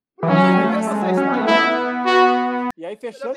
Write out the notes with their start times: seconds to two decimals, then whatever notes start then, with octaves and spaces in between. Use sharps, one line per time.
0.23 E3
0.28 F#3 C#4
0.57 A3
0.87 G#3
1.02 F#3
1.17 C#4
1.32 B3
1.41 A3
1.47 B3 E4
2.05 F#4